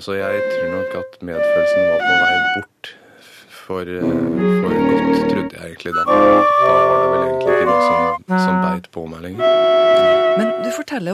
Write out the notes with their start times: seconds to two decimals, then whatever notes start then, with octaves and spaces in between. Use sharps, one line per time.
0.23 C5
1.36 D5
2.02 F#5
4.01 E2 C3
4.34 F#3 G#4
4.66 D#1 C#4 A#4 C#5
5.92 E6 F#6
6.06 G#2 F3 C4 D5 C#6 D6
6.58 C3
7.45 F#4 G#4 D5
7.66 B3 D5 F5 C6
8.28 F#3
9.36 F#4 E5